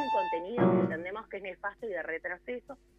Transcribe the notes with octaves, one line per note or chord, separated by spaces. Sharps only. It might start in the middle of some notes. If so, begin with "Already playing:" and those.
Already playing: A5
C2 A#2 F#3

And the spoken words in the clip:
un contenido que entendemos que es nefasto y de retroceso,